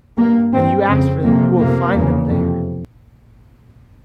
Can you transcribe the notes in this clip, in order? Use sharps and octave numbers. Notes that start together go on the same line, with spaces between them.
G2 A#3
G2 C4
F2 C#3 C4
F2 C3 A#3
F2 C3 A#3
E2 C#3
F2 C3